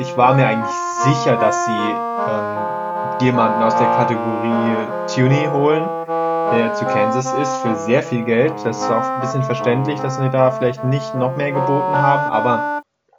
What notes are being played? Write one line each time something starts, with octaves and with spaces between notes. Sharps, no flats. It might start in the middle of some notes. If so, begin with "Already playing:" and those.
Already playing: F3
C#4
F4
A#3
F4
A#3
G#3
F3
G#3
F3
A#2
A#2
G#3
F3
E3
E3
E3
G#3
C4
C4
E3
E3
G#2
C4
A3
G#2
C4
A3
A3
F3
F#3
D4
D4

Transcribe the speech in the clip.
Ich war mir eigentlich sicher, dass sie ähm, jemanden aus der Kategorie Tuny holen, der zu Kansas ist, für sehr viel Geld. Das ist auch ein bisschen verständlich, dass sie da vielleicht nicht noch mehr geboten haben, aber